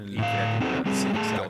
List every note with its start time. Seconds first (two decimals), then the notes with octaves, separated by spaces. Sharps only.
0.18 A2 F5
0.60 C4 D#4 F#4 G#4 A4 C5
0.86 G3 C4 G#4
1.13 A2 A3 G#4 A5